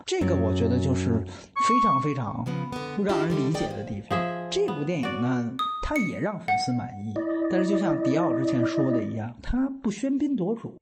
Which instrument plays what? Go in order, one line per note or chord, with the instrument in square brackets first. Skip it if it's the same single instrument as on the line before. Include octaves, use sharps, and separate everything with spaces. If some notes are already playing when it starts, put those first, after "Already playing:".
[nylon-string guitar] F#2
[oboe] C#6
[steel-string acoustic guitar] C#3 F3 B3
D3 B3
D4 E4 F4 G4 G#4 D#5
D3 G3 A3 E4
D#3 D#4 G#4 D5 G5
F3
[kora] F3 G#4 E5
B3
F#4 D5
[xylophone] D#6
C#7
F#5
[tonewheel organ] E4 D5 D#5